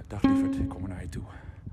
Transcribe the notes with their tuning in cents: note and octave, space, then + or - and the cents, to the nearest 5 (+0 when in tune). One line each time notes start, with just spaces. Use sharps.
C#4 -35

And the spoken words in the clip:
Dag lieverd, ik kom er naar je toe.